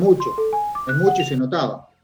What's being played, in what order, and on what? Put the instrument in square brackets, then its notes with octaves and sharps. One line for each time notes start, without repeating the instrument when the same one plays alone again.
[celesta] C6
A4
G#5
D6
F#6
F#5
F7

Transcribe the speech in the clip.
mucho, es mucho y se notaba.